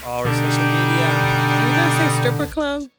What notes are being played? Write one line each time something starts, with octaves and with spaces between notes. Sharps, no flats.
B2 D3 G3 D4 D#4